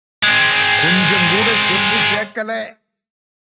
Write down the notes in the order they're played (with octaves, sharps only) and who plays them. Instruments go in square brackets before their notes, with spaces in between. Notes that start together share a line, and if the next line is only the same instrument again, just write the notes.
[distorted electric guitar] G#3 C4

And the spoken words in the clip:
கொஞ்சம் கூட செம்பு சேர்க்கல.